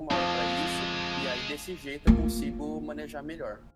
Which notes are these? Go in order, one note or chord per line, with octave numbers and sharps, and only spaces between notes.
F2 F3 G#3 F4
A#3 F4